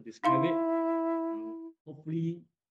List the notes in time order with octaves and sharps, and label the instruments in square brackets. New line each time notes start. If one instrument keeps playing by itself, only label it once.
[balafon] D#4 F5 C6 [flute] E4